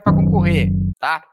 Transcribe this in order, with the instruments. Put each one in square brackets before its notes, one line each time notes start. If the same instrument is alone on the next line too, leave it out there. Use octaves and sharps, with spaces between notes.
[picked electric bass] F#1 D#3 F#3 C#4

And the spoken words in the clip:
para concorrer, tá?